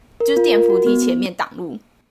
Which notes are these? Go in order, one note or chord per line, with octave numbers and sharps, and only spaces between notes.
A#4
F4
A#4
F#4
B3
B3